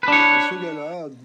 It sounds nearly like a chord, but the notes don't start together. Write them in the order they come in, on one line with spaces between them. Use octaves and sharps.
B4 D4 C#5